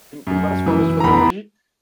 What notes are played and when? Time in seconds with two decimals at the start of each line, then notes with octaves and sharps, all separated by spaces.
0.27 F#2
0.66 E3
1.00 A#5
1.04 E2 B5